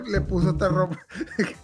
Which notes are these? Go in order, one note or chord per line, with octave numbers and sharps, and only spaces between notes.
C#2
A#1
D#3
C#2
D#3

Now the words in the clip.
le puso otra ropa.